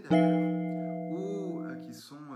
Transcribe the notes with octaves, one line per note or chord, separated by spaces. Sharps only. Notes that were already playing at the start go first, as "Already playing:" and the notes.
F3 D#4 B4 E5 F5 C7